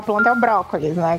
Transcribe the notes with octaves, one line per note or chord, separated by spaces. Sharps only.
F6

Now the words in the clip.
a planta é o brócolis, né?